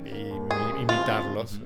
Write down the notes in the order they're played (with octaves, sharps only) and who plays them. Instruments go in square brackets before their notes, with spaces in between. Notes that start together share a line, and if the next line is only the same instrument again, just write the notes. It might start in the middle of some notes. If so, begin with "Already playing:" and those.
Already playing: [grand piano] D#3 C#4
A#3
D#2
[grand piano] G3 [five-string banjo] G#4
[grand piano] C#3
[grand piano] C4 [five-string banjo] F4
[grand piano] C#3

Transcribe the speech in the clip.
y imi- imitarlos Ujú.